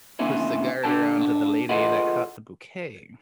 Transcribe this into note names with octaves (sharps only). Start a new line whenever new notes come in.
D3 A#3 C4 C#4 E4 C#5
D4 A4 D5 G5 A5
F4 G#4 A4 B4 D#5 F#5